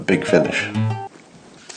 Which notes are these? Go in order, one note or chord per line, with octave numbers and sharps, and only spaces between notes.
A#3
D#4
C#4
G#2
A2
G4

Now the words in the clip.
big finish.